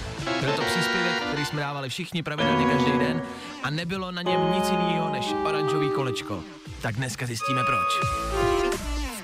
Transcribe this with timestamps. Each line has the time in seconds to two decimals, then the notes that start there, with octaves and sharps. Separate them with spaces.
0.27 C3 E4 F4 C#5 G#5
0.47 A3 C4 C#4 D#4 A4
0.61 A#3 F4 F#4 A#4 B4 G5
1.21 B3 D4 F4
1.36 F#5 A5 C6
2.38 F1 B2 A#3 B4 C#5 G7
4.26 F#3 G#3 D#5 G#5 C6 F#7
5.27 D#4 G4
5.68 D#6
7.40 C#5 D#6
8.31 F4 G4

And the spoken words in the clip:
Byl to příspěvek, který jsme dávali všichni pravidelně každý den a nebylo na něm nic jiného než oranžový kolečko. Tak dneska zjistíme proč. V